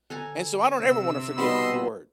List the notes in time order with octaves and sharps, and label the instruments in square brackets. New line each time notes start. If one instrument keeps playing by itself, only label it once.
[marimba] D3 [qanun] A4 G#5 A#5
[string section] C3 E6 [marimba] A#6
[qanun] B2 G3 [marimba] D#4 [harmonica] D#5 B5 C6